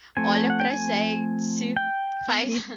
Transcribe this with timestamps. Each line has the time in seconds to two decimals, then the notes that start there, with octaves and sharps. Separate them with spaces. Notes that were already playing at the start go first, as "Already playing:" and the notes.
0.17 F3 A3 C4 G#5
0.50 F#5
0.60 G5
0.70 G#5
1.77 G5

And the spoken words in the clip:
olha pra gente, faz.